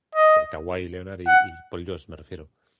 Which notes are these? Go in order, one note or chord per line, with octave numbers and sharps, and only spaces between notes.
D#5
F#5